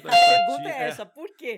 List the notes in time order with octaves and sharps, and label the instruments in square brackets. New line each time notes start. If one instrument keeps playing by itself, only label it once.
[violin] F5